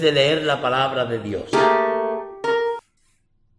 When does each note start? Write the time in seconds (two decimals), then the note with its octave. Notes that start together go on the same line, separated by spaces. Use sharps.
1.53 A3 A#3 G4 G#4
2.44 A#4